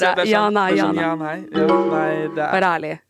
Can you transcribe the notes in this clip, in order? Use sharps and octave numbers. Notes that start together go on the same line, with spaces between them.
D#4
G3 E4 G4 A#4
E4 F4 C#5 G#5 B5 C#6